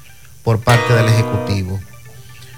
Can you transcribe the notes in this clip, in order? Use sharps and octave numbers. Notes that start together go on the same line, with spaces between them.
B2 A#3 D#4